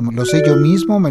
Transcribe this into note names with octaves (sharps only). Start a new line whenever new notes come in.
F#4
D5
A4
F4
E4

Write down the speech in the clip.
¿Lo sé yo mismo? ¿Me